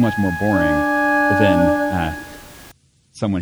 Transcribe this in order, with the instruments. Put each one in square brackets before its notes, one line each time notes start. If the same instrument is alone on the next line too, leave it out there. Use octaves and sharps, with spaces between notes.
[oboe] G#5
[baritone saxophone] D4